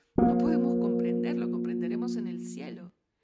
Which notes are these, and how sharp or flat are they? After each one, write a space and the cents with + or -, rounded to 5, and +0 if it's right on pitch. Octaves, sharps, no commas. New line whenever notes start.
F3 +40 A#3 +20